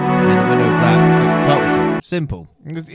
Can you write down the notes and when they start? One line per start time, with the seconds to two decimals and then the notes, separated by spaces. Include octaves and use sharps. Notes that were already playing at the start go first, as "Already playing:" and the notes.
Already playing: D3 F#3 B3 F#4
0.30 E3 A3 D4 F#4
1.00 E3 A3 D4 F#4
1.70 C#3